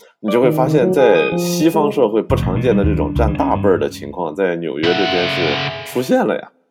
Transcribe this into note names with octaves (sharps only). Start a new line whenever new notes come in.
D5
D#3
D#3
F#3
G#4
D#6
F3
G#3
E1
A1
B2
G3
D#2
D4
C#2
E3
C#4
G2
C#3 A3 B3 E5 F#5